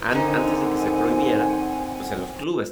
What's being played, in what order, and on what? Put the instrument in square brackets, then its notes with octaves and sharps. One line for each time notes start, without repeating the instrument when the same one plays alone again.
[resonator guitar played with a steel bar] D3 D#4 [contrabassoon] D#3 [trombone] C4 [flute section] F#5 G#5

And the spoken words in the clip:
an- antes de que se prohibiera, pues en los clubes